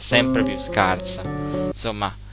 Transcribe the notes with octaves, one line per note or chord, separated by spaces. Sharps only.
C3
C#4
F3
F#3
D3
F#3